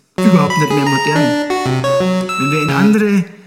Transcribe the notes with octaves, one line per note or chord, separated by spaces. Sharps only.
F#3
B5
G#4
A#5
D4
F#4
C3
C#5
F#3
E6
C#3